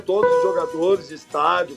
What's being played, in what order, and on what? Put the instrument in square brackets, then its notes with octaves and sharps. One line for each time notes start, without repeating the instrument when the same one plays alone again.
[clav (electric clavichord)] B4